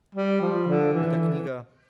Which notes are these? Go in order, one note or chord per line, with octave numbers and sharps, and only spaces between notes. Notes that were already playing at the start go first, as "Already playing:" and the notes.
G3
F3
D3
E3